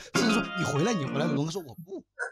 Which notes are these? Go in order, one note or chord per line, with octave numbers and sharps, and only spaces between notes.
F3 G#3 C#4 E4 F5
F#5
D#5 F5
D#5 F5
C#5 D#5
F3 A#3 D4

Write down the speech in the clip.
思思神说：“你回来，你回来。”龙哥说：“我不，